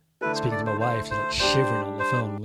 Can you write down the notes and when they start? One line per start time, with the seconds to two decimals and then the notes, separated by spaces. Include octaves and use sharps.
0.21 D3 A3 E4 A4 B4
0.36 C5
0.51 D5
0.66 C5
0.81 C5
1.11 C5
1.39 G3 D4 G4 C5 D5
2.00 C5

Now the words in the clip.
speaking to my wife, just like shivering on the phone.